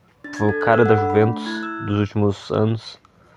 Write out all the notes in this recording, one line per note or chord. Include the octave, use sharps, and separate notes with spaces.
D4 A6
G#6
A4 G#6
F#6
A4 E6
F#5
D4 B5
B5
A3
E4 G#6
F#6
E6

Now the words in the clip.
Foi o cara da Juventus dos últimos anos.